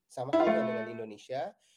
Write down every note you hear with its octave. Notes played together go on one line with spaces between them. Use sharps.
E4
F4
A3